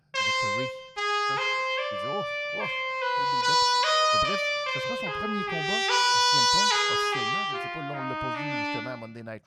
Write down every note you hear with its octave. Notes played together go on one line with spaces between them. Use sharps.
C5
G#4
C5
D5
C5
B4
B4
D#5
D5
C5
G#4
G4
B4
G#4
G4
F4
D#4
D4